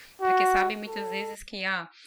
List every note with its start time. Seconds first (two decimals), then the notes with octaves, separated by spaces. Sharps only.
0.21 F#4
0.87 A4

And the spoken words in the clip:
Porque sabem muitas vezes que, ah,